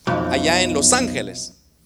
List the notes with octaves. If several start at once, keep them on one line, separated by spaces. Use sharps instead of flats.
B1 F2